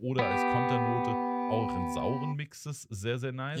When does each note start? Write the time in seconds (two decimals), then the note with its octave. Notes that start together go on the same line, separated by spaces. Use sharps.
0.19 B3 G4